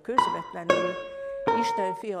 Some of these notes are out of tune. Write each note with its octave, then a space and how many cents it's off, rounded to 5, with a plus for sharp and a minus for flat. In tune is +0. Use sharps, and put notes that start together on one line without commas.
B5 -10
C#5 -15
A#4 -20